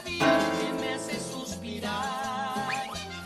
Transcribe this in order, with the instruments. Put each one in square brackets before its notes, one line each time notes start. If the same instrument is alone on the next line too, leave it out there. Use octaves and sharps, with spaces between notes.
[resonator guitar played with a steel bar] E3 A3 C4 C#4 D#4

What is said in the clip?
día y que me hace suspirar.